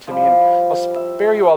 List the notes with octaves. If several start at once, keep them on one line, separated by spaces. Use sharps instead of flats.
F3 G3
E5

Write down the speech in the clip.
to me. And I'll spare you all